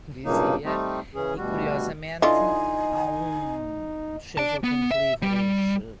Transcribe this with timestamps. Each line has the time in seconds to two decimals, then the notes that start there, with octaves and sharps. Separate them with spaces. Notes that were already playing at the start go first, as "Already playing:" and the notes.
0.25 G2 A#2 C#3 F#3 A#3 D#4
0.64 G3 A3 C4 D#4
1.15 C#3 E3 C#4 G#4
1.37 D2 B2 G3 F#4
2.22 D3 E3 D#4 F4 D#5 G#5 C6
4.38 D5 A5
4.64 B3
4.91 E5
5.22 G3